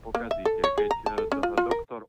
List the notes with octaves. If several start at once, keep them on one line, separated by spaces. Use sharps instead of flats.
A#3
E5
A4
C#5
G#4
A#5
A5
A4
C#4
F4
F4
A#4